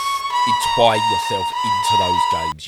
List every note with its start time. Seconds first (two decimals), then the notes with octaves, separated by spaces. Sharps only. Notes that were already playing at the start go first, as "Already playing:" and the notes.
Already playing: C#6
0.32 B5
0.63 A#5
0.94 A#5
1.24 A#5
1.54 B5
1.85 A#5
2.16 B5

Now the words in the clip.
entwine yourself into those games.